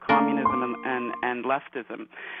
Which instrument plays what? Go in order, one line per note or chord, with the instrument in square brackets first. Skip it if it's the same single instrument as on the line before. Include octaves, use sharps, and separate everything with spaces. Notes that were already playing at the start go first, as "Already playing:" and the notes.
[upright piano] A3 [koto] A#3 D4 A#4
[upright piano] C6 D6